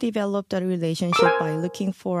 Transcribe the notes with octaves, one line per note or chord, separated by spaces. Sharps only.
A#4 C5 G#5 D6 E6